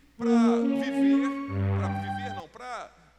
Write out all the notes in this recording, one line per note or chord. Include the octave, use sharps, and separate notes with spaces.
A#3
C#4
C#6
G2
G5